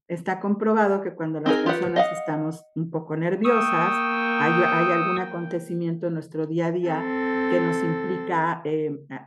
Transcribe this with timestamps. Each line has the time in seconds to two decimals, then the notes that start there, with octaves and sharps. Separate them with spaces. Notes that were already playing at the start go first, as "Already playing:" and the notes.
1.46 C4 D#4 G#4 A#4
1.66 F4 G4 B4 F#5
1.96 D#5 F5 F#5
3.44 A#3 G5 C#6 D#6 E6
6.86 C4 A4